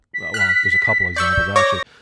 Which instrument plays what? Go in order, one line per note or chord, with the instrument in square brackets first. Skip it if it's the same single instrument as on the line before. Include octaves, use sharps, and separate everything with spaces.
[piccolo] B6
[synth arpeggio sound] F6 F#6
[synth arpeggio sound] D5 C#6 E6 [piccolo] G6
[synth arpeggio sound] C#5 C#6 D6 [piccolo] A#6